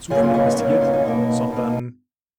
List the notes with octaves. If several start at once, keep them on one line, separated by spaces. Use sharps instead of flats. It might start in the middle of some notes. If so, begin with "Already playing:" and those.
C#3 F#3 A#3 F4 G#4
C#4 F4
B3 D#4
B3 D#4
C#3 F#3 A#3 C#4
B3 D#4
C#4 F4
B3 D#4
B2 A#3
B2 A#3